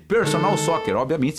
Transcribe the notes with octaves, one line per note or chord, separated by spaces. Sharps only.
D3 D#3 G#3 A4